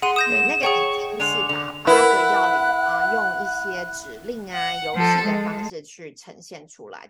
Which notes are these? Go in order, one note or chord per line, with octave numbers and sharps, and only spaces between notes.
G#4 F#5 C6 D#7
D#6 G6 A#6 E7
G#4 C#5 F#5 G5 A5 C#6
D3 G#3 F7
D3
E4 A#4 B4 F#5 F#6
F#5
F3 A4
G#3